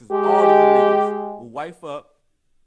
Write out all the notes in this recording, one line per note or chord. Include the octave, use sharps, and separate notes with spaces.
G#3 G4